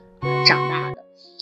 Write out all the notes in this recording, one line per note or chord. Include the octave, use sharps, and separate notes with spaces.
C#3 F#4 B4 C6 C#6